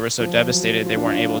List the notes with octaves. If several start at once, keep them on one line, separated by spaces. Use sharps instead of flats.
F3
F#3
F4
D4
F4